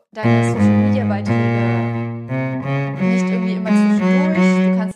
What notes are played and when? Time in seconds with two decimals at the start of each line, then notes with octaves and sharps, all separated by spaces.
0.23 A#2
0.57 G#2
1.26 A#2
2.29 C3
2.63 C#3
2.97 F#3
3.66 G#3
4.00 F#3
4.35 F#3